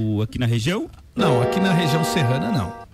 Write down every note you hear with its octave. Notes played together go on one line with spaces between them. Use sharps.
G#3 A#3 D#4 F#4 G4 B4 D#5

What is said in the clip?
aqui na região? Não, aqui na região serrana não.